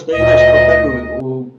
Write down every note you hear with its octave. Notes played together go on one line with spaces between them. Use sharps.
D2 A#2 D#5